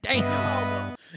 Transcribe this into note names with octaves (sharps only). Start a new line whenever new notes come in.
G2 B3 B4 D#5 E5